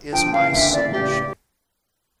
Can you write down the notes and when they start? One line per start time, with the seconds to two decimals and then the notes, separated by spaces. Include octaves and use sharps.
0.13 D3 F3 G5
0.33 C#3 E3 F5
0.53 A#2 D3 E5
0.73 C#3 E3 D5
0.92 A2 C#3 G4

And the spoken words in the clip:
is my solution?